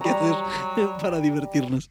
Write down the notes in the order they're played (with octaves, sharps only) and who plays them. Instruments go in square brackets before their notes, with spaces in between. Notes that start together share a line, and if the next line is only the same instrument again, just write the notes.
[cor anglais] F#3 [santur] G3 A#5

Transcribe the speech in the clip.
que hacer para divertirnos.